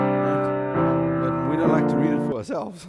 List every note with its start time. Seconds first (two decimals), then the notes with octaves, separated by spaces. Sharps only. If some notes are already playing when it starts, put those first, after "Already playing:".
Already playing: C3 G3 D4
0.74 E2 C3 E3
1.63 D3 F3 A#3 D4